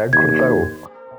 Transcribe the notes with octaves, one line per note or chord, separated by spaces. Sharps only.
D#2 G#6